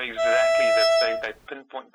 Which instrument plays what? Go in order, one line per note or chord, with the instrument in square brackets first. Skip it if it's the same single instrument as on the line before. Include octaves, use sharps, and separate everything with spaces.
[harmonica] E5